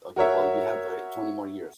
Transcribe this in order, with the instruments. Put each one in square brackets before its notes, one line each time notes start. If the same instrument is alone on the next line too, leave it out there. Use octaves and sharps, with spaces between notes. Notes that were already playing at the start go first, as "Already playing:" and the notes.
[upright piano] F#4 A#4 C#5 E5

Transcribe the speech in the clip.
Okay, well, you have a twenty more years.